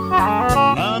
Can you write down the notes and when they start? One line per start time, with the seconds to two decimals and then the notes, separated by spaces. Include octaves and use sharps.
0.12 F#4
0.20 F#3
0.27 G#3
0.40 B3
0.55 C#4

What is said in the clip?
Na